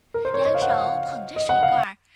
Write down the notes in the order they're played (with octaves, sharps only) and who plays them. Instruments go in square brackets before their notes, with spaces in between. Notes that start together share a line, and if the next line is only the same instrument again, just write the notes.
[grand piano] A#4
C5
C#5
D#5
F5
F#5
F5
D#5
F#5
F5